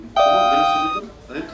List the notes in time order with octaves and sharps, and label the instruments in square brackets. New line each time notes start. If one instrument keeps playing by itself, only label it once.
[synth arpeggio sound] D5 E5 [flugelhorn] F5 [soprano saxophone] G5 [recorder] D#6